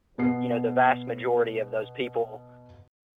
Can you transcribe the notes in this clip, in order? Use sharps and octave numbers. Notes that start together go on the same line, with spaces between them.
B2 B3 C7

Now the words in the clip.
you know, the vast majority of those people,